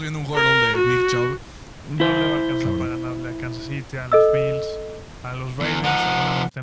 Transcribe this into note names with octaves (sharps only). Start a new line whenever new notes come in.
A#4
F#4
E4 C5
A4 D#5 E6
E2
F3 D#4 F#5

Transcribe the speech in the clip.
viendo un hurdle de Nick Chubb. No les va a alcanzar Cabrón. para ganarle a Kansas City, a los Bills, a los Ravens. Seguramente